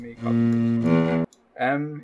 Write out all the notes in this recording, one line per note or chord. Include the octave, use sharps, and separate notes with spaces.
A#2
E2